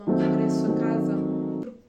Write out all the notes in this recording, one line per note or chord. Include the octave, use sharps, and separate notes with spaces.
D#3 F#3 A3 C4
D#3 F#3 A3 C4